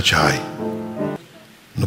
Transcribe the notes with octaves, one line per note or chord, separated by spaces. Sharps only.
A2 F3 A3 D#4 G5
A2 F3 A3 D#4
D3 G3 D4 D#5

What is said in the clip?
ce ai. Nu